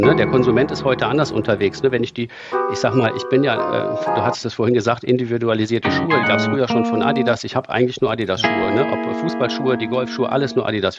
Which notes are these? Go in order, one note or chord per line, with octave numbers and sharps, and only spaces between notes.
D2 E3 G#3 F#4 C6 C#7
B3 F#4 G4
D#4 F4
F3 G#4 G#5 A#5
C#2 F#2 D3 D#4 G4
C2 A2 D#4 G#5 C6
A2 G3 G#3 D#4 F#5
A#3
A#3 E4 G#4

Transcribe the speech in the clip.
Ne? Der Konsument ist heute anders unterwegs. Ne? Wenn ich die, ich sag mal, ich bin ja, äh, du hattest es vorhin gesagt, individualisierte Schuhe, die gab es früher schon von Adidas. Ich habe eigentlich nur Adidas-Schuhe. Ne? Ob Fußballschuhe, die Golfschuhe, alles nur Adidas.